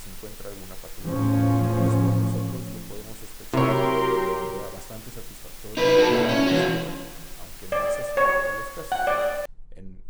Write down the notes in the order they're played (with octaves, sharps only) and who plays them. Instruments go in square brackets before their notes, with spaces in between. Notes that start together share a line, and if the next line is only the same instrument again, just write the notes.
[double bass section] E2 A2 F3 C#4
[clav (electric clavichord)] C3 C#5 [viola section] F#3 G4 C6 [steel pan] E4 [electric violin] A#4
[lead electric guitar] D#4 B4
F#4 A4
A#2 E4
C#4
E3 F#4
[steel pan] D5
C#5
F#5
D5